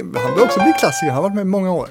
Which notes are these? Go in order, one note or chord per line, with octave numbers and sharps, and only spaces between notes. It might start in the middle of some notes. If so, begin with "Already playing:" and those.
B4
C5
F4
C#5
G5